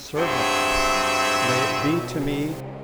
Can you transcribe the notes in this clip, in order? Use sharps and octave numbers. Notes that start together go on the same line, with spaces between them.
G2 F#3 C4 G#4 E5